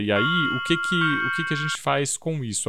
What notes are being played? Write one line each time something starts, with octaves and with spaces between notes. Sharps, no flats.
C#6 F6 C7 F#7
C#6 F6 G6 C#7